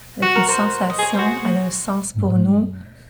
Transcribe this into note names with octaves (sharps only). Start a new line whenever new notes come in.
F#4 F#5
A#4
C5
D#5
G#4
C#5
F#4 C5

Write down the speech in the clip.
avec une sensation, elle a un sens pour nous.